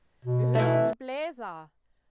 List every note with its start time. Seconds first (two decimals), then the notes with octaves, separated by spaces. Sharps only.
0.25 B2
0.55 E3 A3